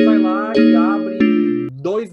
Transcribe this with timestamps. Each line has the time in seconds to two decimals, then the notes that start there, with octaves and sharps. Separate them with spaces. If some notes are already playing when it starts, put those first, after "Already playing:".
Already playing: A#3 D#4 G#4 C#5
0.55 A#3 D#4 G#4 C#5
1.20 A3 D4 F4